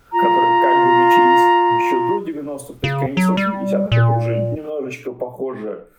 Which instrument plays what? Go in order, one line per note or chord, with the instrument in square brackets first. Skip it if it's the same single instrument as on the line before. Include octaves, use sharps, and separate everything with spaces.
[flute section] F4 A#5
[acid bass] C#3
F#3
G3
A#2